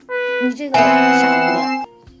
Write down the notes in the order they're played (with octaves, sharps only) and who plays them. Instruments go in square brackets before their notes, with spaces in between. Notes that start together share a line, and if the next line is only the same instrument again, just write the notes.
[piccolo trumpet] B4
[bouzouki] E3 B3 [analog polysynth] C4 C7 E7 [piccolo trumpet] F#5 [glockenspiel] G#5